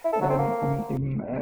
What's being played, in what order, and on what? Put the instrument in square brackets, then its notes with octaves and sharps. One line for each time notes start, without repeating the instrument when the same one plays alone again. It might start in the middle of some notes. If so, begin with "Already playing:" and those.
[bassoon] E4
A4
F#3
C4
A#3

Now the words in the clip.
ähm, um eben